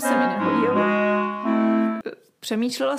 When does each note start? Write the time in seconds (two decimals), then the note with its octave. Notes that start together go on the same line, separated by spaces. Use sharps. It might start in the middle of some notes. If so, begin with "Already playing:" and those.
0.02 A#3 B3 C#4 C5 C#5 D#5
0.39 G#2 F3 G#3 C#4 D#4 E4
0.74 G#3 F#4
1.44 A3 C4 E4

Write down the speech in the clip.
se mi nehodil. Přemýšlela